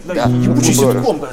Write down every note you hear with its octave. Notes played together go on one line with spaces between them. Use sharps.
B2